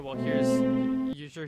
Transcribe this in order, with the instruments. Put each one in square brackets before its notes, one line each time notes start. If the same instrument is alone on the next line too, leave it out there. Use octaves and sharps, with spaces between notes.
[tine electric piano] B2 G#3 A3 [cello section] C4